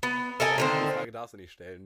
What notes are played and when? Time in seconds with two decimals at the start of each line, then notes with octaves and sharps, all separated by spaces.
0.03 B3
0.40 A4 A#4 D#5 G#5
0.58 D3 D#3 C4